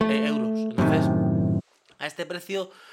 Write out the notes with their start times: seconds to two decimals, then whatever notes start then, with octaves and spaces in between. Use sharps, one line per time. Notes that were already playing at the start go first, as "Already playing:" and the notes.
0.01 A3
0.78 F#2 A2 C3 D#3